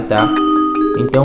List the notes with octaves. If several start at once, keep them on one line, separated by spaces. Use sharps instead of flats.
D#4
G#4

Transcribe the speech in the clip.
tá? Então